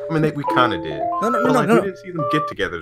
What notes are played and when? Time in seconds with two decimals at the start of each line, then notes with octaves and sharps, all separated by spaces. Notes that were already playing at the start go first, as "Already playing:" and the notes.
Already playing: G#4 D5
0.44 B5
0.47 E4 A4 C5 A5
0.91 E5
1.01 F5
1.12 C6
1.23 E6
1.33 G#4 D5 F6
2.18 D5 D6
2.22 G#4
2.29 D6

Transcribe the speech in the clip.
I mean, they, we kind of did, No, no, no, like no, we didn't see them get together.